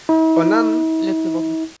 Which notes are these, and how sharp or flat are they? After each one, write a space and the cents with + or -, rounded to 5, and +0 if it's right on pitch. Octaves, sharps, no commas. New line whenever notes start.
E4 -45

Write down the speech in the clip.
Und dann, Letzte Woche.